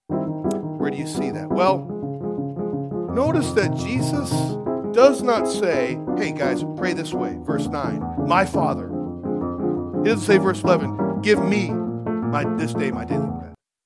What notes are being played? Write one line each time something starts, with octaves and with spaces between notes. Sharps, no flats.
D#3 G3 C4 E4
D#3
G3 B3 E4 G#4
D#3
G3 B3 E4 G#4
D#3
G3 B3 E4 G#4
D#3
G3 B3 E4 G#4
C#3
F3 G#3
C#3
F3 G#3
C#3
F3 G#3
C#3
F3 G#3
F2
C3 D#3
F2
C3 D#3
F2
C3 D#3
F2
C3 D#3
G#3
C4 E4 G#4
G#3
C4 E4 G#4
G#3
C4 E4 G#4
G#3
C4 E4 G#4
D#3
F#3 B3 D4 F4
D#3
F#3 B3 D4 F4
D#3
F#3 B3 D4 F4
D#3
F#3 B3 D4 F4
E2
C#3 E3 A3 D4
E2
C#3 E3 A3 D4
E2
C#3 E3 A3 D4
E2
C#3 E3 A3 D4
F2
D3 F3 G#3 C4
F2
D3 F3 G#3 C4
F2
D3 F3 G#3 C4
F2
D3 F3 G#3 C4
G#2
E3 G3 A#3 C#4
G#2
E3 G3 A#3 C#4
G#2
E3 G3 A#3 C#4
G#2
E3 G3 A#3 C#4
A#2
F3 A3
A#2
F3 A3
A#2
F3 A3
A#2
F3 A3
E2
C#3 E3 A3
E2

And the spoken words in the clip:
Where do you see that? Well, notice that Jesus does not say, hey guys, pray this way. Verse 9, my Father. He doesn't say, verse 11, give me my, this day my daily bread.